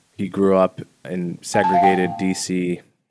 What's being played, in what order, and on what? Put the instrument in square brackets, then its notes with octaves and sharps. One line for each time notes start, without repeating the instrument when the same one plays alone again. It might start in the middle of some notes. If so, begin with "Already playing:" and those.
[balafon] G#5
A5
F5
G5